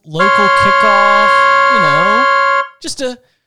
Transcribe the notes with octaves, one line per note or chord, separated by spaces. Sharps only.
C#5 C6 F6